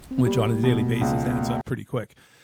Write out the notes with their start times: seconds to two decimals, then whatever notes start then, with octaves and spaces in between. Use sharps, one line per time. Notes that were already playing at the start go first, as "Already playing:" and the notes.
0.11 C4
0.18 B3
0.26 G3 A#3
0.51 A#3
0.63 B2
0.76 A3
1.01 C#2 A#3
1.26 B3
1.41 A3